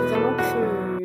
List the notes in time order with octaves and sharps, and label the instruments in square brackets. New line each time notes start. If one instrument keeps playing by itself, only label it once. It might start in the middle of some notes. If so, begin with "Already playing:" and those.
Already playing: [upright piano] E2 B2 F#3 [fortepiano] B4
[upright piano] E2 [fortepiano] A4
[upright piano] E2 [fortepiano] F#4
[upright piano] F#3